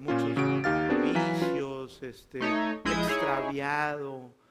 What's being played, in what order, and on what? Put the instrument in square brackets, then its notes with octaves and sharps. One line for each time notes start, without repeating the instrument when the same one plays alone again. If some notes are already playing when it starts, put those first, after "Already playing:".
[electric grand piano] A#2 C#4 F4
A1 C#3 F#4 D7
D#2 D#4 G4 F5 F6 A6
B3 C4 D4 F#4 G#4 A#4
E3 F#3 F5 G#5 A#5 B6
C#4 F4 B4
[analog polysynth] A3 D#4 C#5
A#1 G#3 E4 D#6 G6 G#6
D#4 E4 G#4 C#5